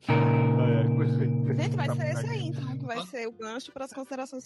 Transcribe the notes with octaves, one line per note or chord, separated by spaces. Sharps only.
A#2 C#3 D#4 A#4